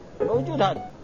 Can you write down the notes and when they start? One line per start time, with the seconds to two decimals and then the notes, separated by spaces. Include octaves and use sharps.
0.20 G#4 A4 B4 C5 G#5
0.33 C#3
0.76 F#5